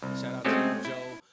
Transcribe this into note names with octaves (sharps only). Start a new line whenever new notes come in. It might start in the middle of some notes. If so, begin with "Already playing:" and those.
C2
G#3 A3 C4 C#4 F#4 G4
E4